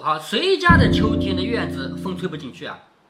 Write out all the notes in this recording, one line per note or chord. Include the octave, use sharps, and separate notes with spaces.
F2 D3